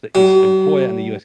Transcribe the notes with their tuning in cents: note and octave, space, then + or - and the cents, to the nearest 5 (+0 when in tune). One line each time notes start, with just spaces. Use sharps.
F#3 +45